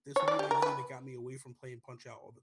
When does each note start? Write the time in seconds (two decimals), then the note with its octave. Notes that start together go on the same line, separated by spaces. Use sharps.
0.16 C#5
0.28 D5
0.39 G4
0.51 A#4
0.62 B4